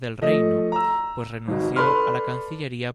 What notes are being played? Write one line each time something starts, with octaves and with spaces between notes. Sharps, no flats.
F3 A3 D#5
A#5 E6
G#1 B2
A4 B4 D5 B5 C6 F6